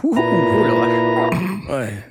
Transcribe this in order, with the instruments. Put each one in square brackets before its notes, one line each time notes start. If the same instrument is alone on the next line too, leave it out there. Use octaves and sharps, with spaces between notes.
[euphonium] A#2 [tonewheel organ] E4 B4 A#5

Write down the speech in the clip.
Oh la vache. Ouais.